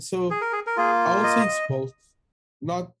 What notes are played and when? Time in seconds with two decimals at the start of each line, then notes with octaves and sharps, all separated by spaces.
0.31 G#4
0.41 A#4
0.53 G#4
0.67 A#4
0.77 A#3 F4 G#4
1.23 D#5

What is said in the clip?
So i would say it's both not